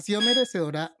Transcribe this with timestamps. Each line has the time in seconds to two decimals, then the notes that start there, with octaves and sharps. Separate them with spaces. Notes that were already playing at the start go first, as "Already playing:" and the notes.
0.20 G#6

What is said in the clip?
sido merecedora